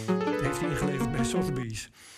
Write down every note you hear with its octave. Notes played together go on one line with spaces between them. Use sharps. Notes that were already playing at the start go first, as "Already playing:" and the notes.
Already playing: A2
F#3 G#4
A4
D4
B4
C#3 F4
D4
F#3 F#4
A#3
A#3
F#3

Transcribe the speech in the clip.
heeft hij ingeleverd bij Sotheby's.